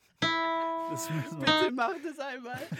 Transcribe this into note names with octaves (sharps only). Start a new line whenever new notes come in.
E4
D#4